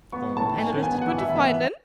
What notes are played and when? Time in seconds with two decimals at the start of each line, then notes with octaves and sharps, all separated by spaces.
0.12 B3 C#6
0.36 A2 A5
0.59 D#4 G#5
0.83 B3 G#5
1.01 E3 F#5
1.18 E5
1.30 B3
1.36 E5